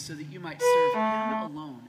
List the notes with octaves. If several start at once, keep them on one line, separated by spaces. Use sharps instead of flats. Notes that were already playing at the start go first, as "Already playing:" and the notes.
B4
A3